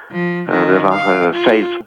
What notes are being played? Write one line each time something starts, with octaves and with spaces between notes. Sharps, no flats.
F3
D#3
F5
F4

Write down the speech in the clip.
Uh, we waren vijf